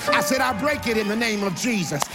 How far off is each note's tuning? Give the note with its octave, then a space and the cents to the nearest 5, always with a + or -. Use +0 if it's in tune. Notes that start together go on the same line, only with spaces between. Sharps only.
D5 +0 D6 +35